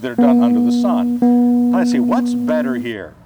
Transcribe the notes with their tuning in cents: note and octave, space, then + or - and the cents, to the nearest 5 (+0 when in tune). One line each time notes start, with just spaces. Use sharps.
B3 -40
B3 -30